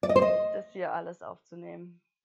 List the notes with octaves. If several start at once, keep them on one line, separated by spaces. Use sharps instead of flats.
D5
D#5
C5
D#5